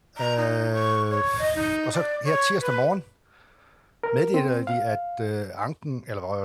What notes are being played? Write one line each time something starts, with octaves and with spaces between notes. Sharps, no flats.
A#5
D#4
C#6
C#5
D#5
D#4
D5
C#5
B4
A#4
C4
F5